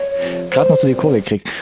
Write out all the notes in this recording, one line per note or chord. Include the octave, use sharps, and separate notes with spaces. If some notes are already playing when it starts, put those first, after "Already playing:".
Already playing: C#5
F2 C3 F3
C5
A#2 G3 C4 C5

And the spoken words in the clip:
Gerade noch so die Kurve gekriegt.